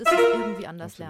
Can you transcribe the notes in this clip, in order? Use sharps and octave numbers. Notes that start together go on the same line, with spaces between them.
E5
F4
A#4